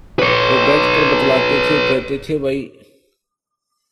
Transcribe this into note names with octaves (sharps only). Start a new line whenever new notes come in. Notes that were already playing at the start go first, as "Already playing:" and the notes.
B4 C#5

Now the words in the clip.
वो बैठकर बतलाते थे, कहते थे, भाई,